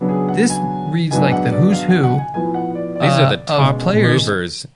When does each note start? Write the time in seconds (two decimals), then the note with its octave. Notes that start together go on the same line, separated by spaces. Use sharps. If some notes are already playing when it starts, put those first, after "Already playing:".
Already playing: C#3 F#3 B3 D4
0.09 G#4
0.29 F#5
0.50 G#5
1.11 G#2 F#3 B3 D4 G#5
1.32 F#5
1.52 D5
1.72 F5
1.89 F#5
2.03 F#5
2.18 G#5
2.34 A2 F3 B3 G#5
2.54 F#5
2.75 D5
2.95 D5
3.57 B2 G#3 C#4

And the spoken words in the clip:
this reads like the who's who. These uh, are the top players movers